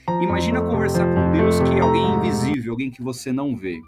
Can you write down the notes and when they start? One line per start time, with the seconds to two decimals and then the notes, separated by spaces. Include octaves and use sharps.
0.08 F3 A#5
0.29 F2
0.52 A3
0.73 C3
0.95 F3
1.16 F2
1.39 A3
1.60 C3
1.82 A3 A#5
2.04 G#2
2.27 G#2